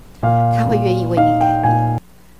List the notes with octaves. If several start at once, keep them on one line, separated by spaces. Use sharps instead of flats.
A#2 F5
A#2
D#4 F5
G5
A#2 G#5